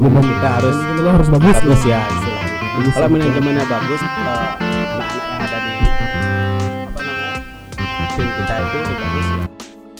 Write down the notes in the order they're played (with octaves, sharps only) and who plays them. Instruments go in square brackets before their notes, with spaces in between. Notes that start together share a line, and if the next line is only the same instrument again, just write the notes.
[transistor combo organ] G2
[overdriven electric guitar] A#3
[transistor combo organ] G2
[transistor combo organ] A2 [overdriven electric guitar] A3
[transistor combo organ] A2
[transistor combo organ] A2 [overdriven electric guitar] A#3
[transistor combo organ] A#2
F2
[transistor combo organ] G2 [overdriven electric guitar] D4
[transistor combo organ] F2 [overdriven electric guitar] E4
[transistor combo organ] A2 [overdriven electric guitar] F4
[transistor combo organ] C3
[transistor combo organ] A#2 [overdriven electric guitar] G4
[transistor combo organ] A#2
[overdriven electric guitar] A3
[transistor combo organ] C3
[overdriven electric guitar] A3
[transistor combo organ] A#2 D3
[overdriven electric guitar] A#3
[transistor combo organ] C3 E3 [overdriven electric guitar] C4
[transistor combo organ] D3 F3
A3
E3 G3
E3 G3
[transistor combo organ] F3 A3 [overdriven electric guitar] D4
[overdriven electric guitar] E4
[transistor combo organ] G3 A#3 [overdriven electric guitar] C4
[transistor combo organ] C3
A#2
F2
G2
[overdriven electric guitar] C4
[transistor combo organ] G2 [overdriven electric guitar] C4
[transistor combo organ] E2
[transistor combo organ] F2 [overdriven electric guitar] C4
[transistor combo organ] G2
[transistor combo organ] F2 [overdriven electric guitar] A#3
[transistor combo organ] G2
[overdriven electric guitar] A3
[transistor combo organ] E2
F2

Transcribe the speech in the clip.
Manajemen- kita harus manajemennya harus bagus. bagus ya istilahnya Bagus kalau manajemennya bagus eh, anak-anak yang ada di apa namanya eh, tim kita itu bagus ya